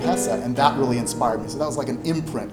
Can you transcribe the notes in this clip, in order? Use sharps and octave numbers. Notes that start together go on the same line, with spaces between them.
G3 B3 F4 G#4
D2 G2 A#2 D#3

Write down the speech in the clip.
Hesse, and that really inspired me. So that was like an imprint,